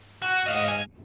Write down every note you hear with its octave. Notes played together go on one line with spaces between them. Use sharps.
F#4
D#5 F5
G#5